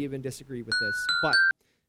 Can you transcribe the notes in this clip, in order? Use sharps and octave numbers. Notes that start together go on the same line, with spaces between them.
F#6
F6
G6